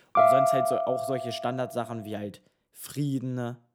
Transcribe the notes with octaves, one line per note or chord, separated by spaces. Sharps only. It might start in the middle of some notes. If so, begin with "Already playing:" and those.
E5 F5 D6